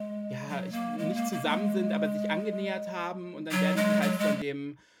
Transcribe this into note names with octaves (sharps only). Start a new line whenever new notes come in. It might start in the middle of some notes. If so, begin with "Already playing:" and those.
Already playing: G#3
F#3
A#3
G#3
A#3
A#3
G#3
F#3
G#3
F#3
G#3